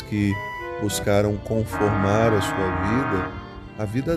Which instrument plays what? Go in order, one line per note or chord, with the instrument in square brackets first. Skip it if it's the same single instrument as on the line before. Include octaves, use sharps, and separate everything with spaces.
[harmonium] G#3 [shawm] B5
[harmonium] F4 B4
[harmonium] E3 G3 B3 [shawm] B4
[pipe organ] F#2 D#3 C#4 D#4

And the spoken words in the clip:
que buscaram conformar a sua vida à vida